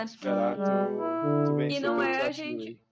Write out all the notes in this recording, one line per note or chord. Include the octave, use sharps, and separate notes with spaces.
G3 D4
G3 G#3
E4
D3
A#3 F4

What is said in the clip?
que esperar tu, tu vencer E não é a gente.